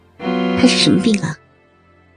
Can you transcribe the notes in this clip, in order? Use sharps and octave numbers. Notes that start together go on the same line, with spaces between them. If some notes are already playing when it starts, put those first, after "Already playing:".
F#3 B3 F4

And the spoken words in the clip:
：“他是什么病啊？”